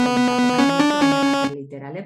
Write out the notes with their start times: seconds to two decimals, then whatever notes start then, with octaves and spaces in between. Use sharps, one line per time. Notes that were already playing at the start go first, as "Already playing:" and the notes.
Already playing: B3
0.58 C#4
0.79 D4
1.01 C#4